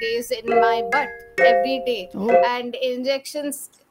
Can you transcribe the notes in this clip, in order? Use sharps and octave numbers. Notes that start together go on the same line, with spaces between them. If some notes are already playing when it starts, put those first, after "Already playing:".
Already playing: A#6 C#7
G4 A#4 F5
G#6 C7
G4 C5 F5 A#6 C#7
G4 C5 F5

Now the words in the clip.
days in my butt every day Oh. and injections